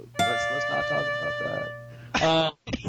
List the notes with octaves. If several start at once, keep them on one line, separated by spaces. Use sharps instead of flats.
D5 F5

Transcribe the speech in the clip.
let's let's not talk about that. Um,